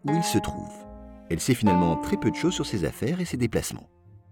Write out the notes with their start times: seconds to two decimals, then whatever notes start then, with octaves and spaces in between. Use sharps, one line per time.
0.08 G#3
1.66 D4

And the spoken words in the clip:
où il se trouve. Elle sait finalement très peu de choses sur ses affaires et ses déplacements.